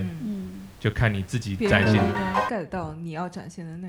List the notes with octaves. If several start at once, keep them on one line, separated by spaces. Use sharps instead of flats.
A#1
F#3 D4 G6 E7
A#2 G3 F4 F#4
G#2 A#6
C5 D#5 F#5 G#5 B5 C6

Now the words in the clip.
嗯嗯就看你自己展现的。人能不能 get 到你要展现的内容？